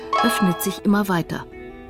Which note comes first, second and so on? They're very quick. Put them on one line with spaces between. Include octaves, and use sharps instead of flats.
C#6 E5 G#5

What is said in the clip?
öffnet sich immer weiter.